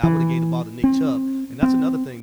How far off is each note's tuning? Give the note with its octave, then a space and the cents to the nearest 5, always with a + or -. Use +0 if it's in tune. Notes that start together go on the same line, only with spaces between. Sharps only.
E3 +0
C4 +30
C4 -15